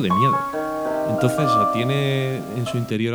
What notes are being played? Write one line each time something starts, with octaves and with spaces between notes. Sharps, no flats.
C#6
C#4
D#3
C3
F5
D5
E5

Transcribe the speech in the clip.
de miedo. Entonces, eso, tiene en su interior